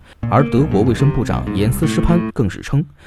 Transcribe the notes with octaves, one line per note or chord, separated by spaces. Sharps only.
A#2
A#3
B1
F#2
F1
C3
B1
G#2
C2
A2
A2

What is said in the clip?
而德国卫生部长严斯·施潘更是称，